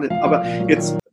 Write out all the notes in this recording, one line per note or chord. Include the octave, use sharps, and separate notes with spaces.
F3 F5
F3
A#2
F#3
D#3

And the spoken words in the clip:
nicht. Aber jetzt